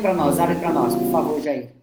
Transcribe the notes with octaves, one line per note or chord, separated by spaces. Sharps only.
F2 D#3
C#3 E3 G3 B3 F4 F#4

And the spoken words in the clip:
para nós, abre para nós, por favor, Jair.